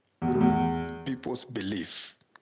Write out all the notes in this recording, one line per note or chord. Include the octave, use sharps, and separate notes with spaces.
E2
B2
A2
E2